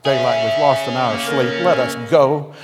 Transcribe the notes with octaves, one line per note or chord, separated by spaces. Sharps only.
C#4 G#4 E5
A#3
A#3 A4 A#4